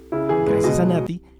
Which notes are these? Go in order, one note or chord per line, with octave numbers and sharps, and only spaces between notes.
C#3 E4
E3 G#4
G#3 B4
B2 D#5
F#3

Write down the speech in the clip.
Gracias a Nati,